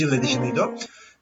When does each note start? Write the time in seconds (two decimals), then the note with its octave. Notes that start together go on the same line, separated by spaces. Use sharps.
0.10 C4
0.17 A#3
0.24 D4
0.30 C4
0.37 A#3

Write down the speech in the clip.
yıl edişiniydi o.